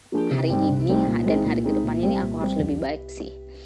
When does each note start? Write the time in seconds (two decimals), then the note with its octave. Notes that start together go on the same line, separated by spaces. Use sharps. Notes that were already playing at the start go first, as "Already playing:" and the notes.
0.12 F3 A#3 D4 G#4
0.31 C3
0.50 G3 C4 D#4 G4
0.69 C3
0.89 G3 C4 D#4 G4
1.07 A#2
1.26 G#3 C4 D#4
1.45 A#2
1.64 G#3 C4 D#4
1.84 A#2
2.03 G3 C4 G4
2.22 A#2
2.41 G3 C4 G4
2.59 F2